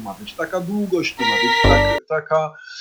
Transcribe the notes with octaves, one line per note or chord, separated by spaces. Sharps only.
A#4 B6
G1 D4